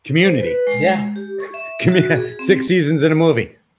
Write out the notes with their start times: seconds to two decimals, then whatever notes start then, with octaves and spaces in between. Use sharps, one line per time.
0.23 C5
0.40 B4
0.67 G#3
1.16 G4
1.40 C#6
1.54 E5
1.92 F#4
2.16 G#4
2.39 C4